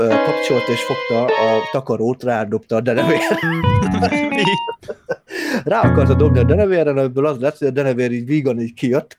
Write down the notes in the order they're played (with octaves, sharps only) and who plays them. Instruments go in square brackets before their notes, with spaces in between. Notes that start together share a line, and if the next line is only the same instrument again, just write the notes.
[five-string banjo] C#4 D#4 [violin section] B4 C5 C6
[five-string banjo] A4 [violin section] C#5 D#5 A#5
[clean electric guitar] E4
E3
B4
F#2
D4
C#4
A#5
[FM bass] F2 [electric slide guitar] B2 C#4